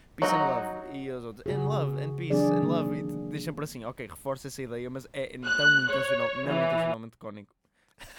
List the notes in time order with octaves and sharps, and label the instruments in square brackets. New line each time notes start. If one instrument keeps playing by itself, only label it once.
[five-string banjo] F#3 D#4 F#4
[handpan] C#3 F#4 G#4
E3 F#3 C4 D4 G#4 D5
D#3 A#3
[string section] F#6
C#5
E3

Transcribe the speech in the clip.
Peace and love, e os outros, and love, and peace, and love, e diz sempre assim, ok, reforça essa ideia, mas é tão intencional, não intencionalmente cónico.